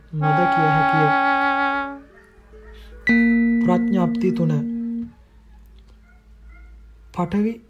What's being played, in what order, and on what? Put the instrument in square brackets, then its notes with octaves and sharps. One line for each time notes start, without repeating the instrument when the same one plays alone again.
[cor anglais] C#4 [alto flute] G5
[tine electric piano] A#3 B6